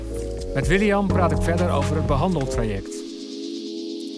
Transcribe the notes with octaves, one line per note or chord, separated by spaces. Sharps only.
F#2
F#2 E3 G#3
C3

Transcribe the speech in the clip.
Met William praat ik verder over het behandeltraject.